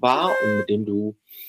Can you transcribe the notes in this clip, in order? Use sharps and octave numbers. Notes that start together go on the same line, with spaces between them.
F#4
E4
C5